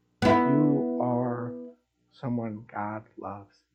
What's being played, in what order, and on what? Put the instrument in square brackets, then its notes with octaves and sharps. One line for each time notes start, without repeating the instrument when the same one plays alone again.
[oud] B3 E4